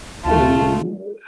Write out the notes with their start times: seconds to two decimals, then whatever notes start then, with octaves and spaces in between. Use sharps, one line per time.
0.25 D#1 D2 A3 F4 A5